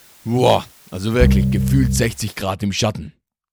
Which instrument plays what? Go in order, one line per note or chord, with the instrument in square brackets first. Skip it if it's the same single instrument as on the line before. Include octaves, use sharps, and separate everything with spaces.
[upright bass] C2 F#2